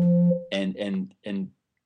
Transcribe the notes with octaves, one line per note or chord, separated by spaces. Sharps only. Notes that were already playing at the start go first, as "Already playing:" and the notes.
Already playing: F3